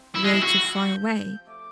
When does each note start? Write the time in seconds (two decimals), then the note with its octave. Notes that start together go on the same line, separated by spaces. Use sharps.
0.15 E4
0.24 G#3
0.33 E4
0.42 F#4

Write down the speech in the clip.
way too far away,